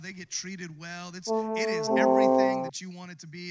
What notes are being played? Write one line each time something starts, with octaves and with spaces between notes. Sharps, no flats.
A3
C3